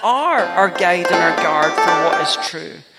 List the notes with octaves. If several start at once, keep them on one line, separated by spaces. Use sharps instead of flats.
F3 C4
C5
C5
F3 C4 A4
G4
G4
A4
G3 D4 G4
G5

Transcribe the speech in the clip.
are our guide and our guard for what is true